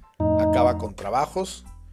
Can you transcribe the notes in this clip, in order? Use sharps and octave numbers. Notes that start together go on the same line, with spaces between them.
F2 A2 D#4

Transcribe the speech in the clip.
acaba con trabajos,